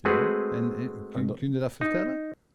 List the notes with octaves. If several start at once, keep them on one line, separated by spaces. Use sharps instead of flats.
G#3 A3 C4 F#4 G#4 B4
D#4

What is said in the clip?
ja. En, en kun, En dat- kun je dat vertellen?